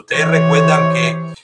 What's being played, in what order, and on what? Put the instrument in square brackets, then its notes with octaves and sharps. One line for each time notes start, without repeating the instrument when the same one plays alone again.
[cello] E3 [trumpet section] G4 C5 C#5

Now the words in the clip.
Ustedes recuerdan que